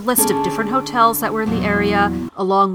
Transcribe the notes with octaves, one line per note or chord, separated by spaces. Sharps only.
D3 C#4 G#4 A4
E2 A#2 F#3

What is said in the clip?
list of different hotels that were in the area along